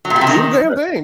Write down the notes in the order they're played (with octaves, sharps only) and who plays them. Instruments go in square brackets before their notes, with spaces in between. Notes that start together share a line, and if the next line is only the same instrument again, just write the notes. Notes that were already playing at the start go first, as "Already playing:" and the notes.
[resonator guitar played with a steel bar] F#3
A#2
G3
C3
D#3